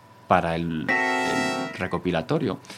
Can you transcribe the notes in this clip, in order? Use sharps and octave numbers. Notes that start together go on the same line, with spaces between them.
C4 F#4 A4 A#4 E5 A#6 B6